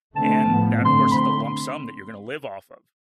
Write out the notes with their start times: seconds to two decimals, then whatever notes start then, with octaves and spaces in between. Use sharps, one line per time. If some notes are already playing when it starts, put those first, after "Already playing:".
0.16 D3 A3 C4 A5
0.50 A2 F3 B3
0.84 D3 A3 C4 C6
1.12 B5
1.18 C6